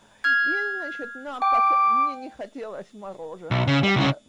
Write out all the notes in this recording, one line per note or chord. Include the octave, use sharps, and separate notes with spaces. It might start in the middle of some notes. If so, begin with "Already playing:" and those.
F6 G#6
G5 D6
B1
C#3
G3
C2 C#3